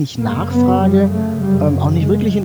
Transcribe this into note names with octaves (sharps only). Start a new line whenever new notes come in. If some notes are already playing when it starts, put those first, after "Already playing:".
F#2 C#3 A#3
B3
G3
A3
G3
F#3
G#3